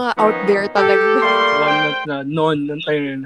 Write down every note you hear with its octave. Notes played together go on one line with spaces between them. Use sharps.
D#3 F3 B3 C#4 D#4
G4 A4
G3 A3 A#3 C6
C5 G5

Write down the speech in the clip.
mga out there talaga na. One month na noon, nung time na yun.